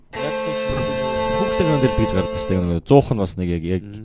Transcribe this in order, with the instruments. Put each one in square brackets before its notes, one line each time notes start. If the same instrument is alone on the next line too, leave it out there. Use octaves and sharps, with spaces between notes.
[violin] A3 C5